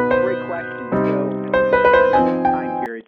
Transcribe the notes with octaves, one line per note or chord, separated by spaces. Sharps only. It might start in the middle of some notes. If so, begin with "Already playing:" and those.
Already playing: B2 B3 D#4 B4
C5
C3 G3 C4 D#4
C5
B4
B4
C5
F3 C4 D#4 G#5
G5